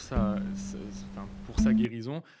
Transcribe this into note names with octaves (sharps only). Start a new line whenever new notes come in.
G3
A3